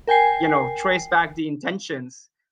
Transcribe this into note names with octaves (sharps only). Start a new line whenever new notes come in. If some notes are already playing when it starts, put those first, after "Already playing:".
A#4 G5 G#5 C7